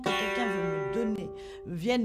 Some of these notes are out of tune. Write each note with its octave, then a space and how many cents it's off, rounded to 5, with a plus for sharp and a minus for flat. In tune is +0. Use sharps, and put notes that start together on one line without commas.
G3 +0 F#4 +0